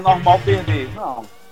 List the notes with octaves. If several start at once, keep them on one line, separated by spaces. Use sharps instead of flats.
C#3
A#2
G#2
G#2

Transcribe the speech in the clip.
normal perder. Não,